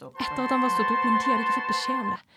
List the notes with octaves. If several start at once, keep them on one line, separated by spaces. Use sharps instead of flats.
F#4 B4 C5 A5 C6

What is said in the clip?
Etter at han var stått opp, men de hadde ikke fått beskjed om det.